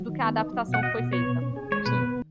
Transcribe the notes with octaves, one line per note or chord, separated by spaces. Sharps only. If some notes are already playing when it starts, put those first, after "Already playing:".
Already playing: F#3
D#3
B3
D#4
F#3
B2
F#5
F#4 D#5
B2
B3 C#5
B2
C#4
G#4
G#3 C#5
B2 B4
B3